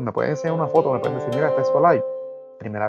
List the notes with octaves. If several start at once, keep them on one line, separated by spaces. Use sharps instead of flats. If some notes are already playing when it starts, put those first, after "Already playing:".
C4
D3
G3
D3
C4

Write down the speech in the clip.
me pueden enseñar una foto, me pueden decir, mira, este es Solá, primera